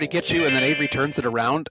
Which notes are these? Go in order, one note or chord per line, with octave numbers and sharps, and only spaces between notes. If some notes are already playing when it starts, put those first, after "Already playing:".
Already playing: C2
D#5
D5
C5
D5